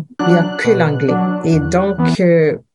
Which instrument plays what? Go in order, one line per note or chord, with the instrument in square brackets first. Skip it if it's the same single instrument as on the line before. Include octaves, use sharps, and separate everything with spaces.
[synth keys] F#3 D4 F#6
B2
F#3 D4
E2
E3 B3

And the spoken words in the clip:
il y a que l'anglais. Et donc euh,